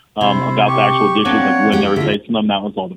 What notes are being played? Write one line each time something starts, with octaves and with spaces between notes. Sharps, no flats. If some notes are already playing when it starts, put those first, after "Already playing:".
C3 E4 C5
G4 C#6
A#3 C4 D4 C#5 F#5
A#3 G4 F#5
D3 F4 E5